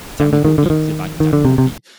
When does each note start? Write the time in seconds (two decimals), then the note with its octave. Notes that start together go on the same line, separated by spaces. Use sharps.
0.20 D3
0.33 D3
0.45 D#3
0.58 D3
0.66 F3
0.70 D#3
1.20 D#3
1.33 D3
1.45 C3
1.58 C3